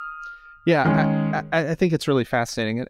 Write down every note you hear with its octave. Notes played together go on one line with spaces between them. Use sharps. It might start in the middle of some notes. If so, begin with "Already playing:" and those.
Already playing: D#6 F6
D#3 G#3 C#4